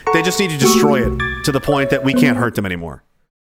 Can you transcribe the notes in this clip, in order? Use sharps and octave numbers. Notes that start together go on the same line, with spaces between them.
A4 F#5 A#5 C#6
A3 A#3 F#4 G4 C#6 E6
B1
D6 G#6 A6
C#5 E5
B3 C5